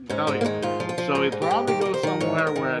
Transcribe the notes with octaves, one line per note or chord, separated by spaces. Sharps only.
G#2 C#4
G#2 G#3
A#3
D#3 G#3
G#2 F4
F3
F4
F3
G#2 D#4
G#2
G4
G#2
D#3 G4
D#3 A#4
C5
D#3 D#5
G#2 C#5
G#2
A#4
D#3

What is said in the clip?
me tell you. So it probably goes somewhere where a